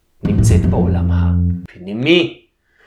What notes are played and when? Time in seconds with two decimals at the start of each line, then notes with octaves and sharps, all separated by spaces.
0.25 G2
0.38 A2
0.51 F2
0.64 F2